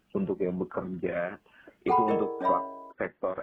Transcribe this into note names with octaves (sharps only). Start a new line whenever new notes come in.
G#4 A4 F#5 G5 A#5 B5
E4 G#4 A#4 D5 D#5
C#4 C#5 D#5 E5 B5